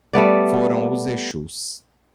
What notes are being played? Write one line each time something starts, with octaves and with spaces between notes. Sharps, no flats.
G3 A3 B3 D5